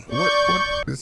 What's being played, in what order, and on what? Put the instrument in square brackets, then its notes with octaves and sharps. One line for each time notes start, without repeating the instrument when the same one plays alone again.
[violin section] D5 C#6 G6